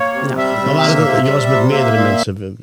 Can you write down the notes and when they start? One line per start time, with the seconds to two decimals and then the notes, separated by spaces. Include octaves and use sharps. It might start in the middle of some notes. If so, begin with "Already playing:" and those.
Already playing: A#3 C#5
0.14 C3
0.37 G3 E5
0.59 C3
0.82 A#3
1.05 C3
1.27 G3
1.50 C3
1.71 A#3 E5
1.94 A#2